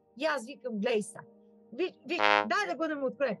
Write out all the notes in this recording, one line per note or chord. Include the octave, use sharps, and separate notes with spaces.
G#2